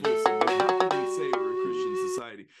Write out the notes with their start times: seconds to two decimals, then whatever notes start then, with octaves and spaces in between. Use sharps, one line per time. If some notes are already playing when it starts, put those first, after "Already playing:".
0.04 A3 A4
0.26 F#3
0.41 E3
0.47 F#3 F#4
0.60 G3
0.69 F#3
0.80 F#3
0.91 G3 F#4
1.33 G3